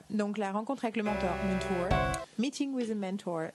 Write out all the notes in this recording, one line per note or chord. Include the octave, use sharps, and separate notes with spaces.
C2 F#3 G3 E5
G1 C2 E4 C5 C#5 E5 F#5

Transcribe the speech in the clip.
Donc la rencontre avec le mentor. Mentor. Meeting with a mentor.